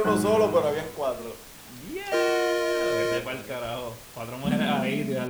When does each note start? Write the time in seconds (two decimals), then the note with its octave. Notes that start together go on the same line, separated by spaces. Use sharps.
0.04 B1 G#2 F#6
2.12 F4 A#4 D#5
4.45 F#3 G#3 A3 B3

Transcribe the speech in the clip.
uno solo, pero habían cuatro. Yeah. Vete pa'l carajo. Cuatro mujeres ahí, tirar